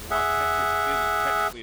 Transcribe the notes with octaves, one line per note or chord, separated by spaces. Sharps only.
G#4 E5 F#5